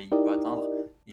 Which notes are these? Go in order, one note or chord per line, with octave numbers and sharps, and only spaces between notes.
D#4 E4 G4 A#4 D5 D#5